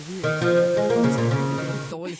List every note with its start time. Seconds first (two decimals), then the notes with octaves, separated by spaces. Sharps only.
0.23 D#3
0.41 F3
0.77 G#3
0.90 A#3
1.04 C#3
1.18 A#2
1.31 C#3
1.58 D#3